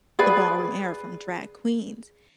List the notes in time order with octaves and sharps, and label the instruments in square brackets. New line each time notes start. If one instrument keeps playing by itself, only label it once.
[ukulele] G#4 B4 D5 B5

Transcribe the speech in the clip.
the ballroom era from drag queens